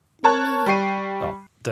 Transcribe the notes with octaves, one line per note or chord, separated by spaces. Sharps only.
A#4 C#5 A5 C#6 F#6
G3 G5 C#6 C7 D#7